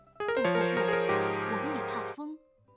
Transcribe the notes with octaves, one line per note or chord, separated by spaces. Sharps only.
G#4
A#4
C5
F3 C#5
A#4
C5
F3 A#4
G#4
A#4
G#2 G4